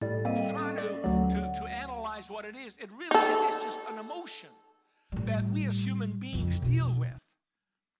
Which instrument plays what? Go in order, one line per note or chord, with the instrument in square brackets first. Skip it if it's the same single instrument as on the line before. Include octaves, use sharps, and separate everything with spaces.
[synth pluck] A2 G3 [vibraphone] A4
[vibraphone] G3 D#5 [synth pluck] A#3 C4
[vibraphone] C#4 A4
[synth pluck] D5
[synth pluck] D2 F#3 [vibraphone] F#5
[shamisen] D#4 A4
[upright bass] A2 G3
F2 C#3
B2 D#4